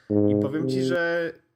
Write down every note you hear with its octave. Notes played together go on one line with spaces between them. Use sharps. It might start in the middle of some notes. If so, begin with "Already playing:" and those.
G#2
C3